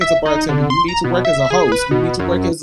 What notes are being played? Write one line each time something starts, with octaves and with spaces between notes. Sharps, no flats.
E5
D#4
D3
C6
A#5
B2
E5
G#4
B4
B2
F#2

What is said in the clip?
as a bartender, you need to work as a host, you need to work as